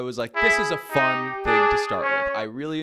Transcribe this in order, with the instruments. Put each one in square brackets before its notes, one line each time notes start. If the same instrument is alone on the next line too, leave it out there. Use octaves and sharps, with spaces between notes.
[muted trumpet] E4 [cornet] G#4
[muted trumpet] D#4 [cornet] G4
[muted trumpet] D4 [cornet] G#4
[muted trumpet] C#4 [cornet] C#5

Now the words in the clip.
was like, this is a fun thing to start with. I really